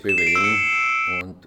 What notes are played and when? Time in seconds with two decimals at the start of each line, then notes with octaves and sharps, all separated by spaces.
0.09 E7
0.18 C7
0.27 D7
0.35 E6
0.44 C#7